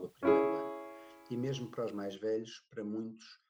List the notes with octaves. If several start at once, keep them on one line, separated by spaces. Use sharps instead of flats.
C#4 E4 G#4